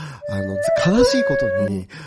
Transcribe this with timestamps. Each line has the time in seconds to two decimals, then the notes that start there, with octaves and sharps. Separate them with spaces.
0.22 D5
0.53 D5
0.64 E5
0.75 D5
0.97 B4
1.07 C#5